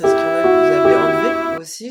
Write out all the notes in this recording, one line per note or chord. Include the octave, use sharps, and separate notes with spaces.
E4 G4
F#4
G4